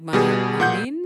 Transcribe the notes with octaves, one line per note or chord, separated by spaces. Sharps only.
B2 G3 G#4
A#2 F#5 G6